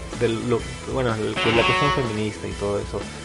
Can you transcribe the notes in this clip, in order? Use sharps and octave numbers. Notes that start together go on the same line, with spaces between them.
F#3
D3
A#2
F#3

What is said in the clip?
de lo, bueno, la cuestión feminista y todo eso